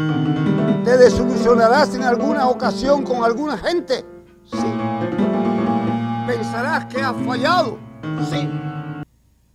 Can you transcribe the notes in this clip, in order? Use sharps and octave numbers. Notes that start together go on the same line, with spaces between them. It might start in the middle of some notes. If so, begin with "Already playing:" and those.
Already playing: D#3
D3
C3
D3
D#3
G3
A3
G3
G3
A3
A#3
A3
G3
G3
A3
A#3
A3
A3
A3
G3
F3
A2
A#2
A2
F3
F3
G3
A3
A#2
A#2
A2
A#2
A#2
A2
C3
D#3
D3
D3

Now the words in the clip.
¿Te desilusionarás en alguna ocasión con alguna gente? Sí. ¿Pensarás que has fallado? Sí.